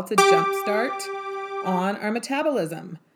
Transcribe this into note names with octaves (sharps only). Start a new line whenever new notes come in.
G4 D6